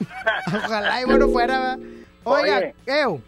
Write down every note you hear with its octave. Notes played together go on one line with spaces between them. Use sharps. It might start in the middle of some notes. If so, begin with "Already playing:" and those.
A#3 D#4 F4 G#4 B4 C5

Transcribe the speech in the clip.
Ojalá y bueno fuera. ¿va? Oiga, Oye.